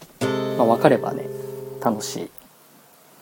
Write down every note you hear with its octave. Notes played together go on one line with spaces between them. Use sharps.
C3 G#3 A4 D#5